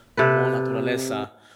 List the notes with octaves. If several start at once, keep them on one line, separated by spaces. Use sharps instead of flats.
C3 A4 B4